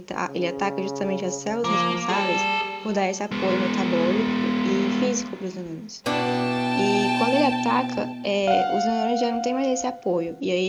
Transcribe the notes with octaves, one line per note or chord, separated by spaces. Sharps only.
C#3
F3 A#3
G3 G#4 A5
G#3 B3
B2 D4 E4 G5 A5
F5 F#5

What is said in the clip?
tá, ele ataca justamente as células responsáveis por dar esse apoio metabólico e físico para os neurônios. E quando ele ataca, é, os neurônios já não têm mais esse apoio, e aí